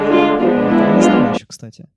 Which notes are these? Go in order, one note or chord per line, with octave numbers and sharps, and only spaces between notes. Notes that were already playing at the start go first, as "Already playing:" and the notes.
Already playing: D3 G#3 D4
F4
F3 G#3 B3 D4 F4
E4
F4